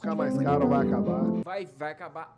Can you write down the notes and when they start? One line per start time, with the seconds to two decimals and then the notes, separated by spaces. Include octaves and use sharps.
0.04 G#3
0.19 C4
0.34 C#3
0.48 F2
0.62 B3
0.77 G2
0.92 G#3
1.07 F3
1.21 A3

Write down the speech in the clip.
Vai ficar mais caro, vai acabar. Vai, vai acabar.